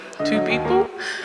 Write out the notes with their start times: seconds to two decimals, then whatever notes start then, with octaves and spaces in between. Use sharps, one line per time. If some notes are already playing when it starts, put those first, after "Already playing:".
0.19 D3 D#5
0.34 F#3 D#5
0.50 D#2
0.65 A#3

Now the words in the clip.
two people